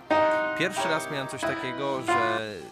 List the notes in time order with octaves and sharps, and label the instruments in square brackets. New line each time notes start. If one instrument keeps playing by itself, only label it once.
[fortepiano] D#4 [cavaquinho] G4 C5 D#5 F#5
[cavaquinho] E4 G4 A#4 C#5
[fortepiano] E4 [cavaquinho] B4 D#5 G5
[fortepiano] F4 [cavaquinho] F#4 B4 D5 F#5